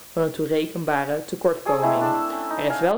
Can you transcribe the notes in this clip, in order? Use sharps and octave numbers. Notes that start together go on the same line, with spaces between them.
G#4 A4 D5 G#5
G#3 A3 C4 E4
D4 A4 E6
C#4
D#4
F5 G#5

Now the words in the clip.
van een toerekenbare tekortkoming. Er is wel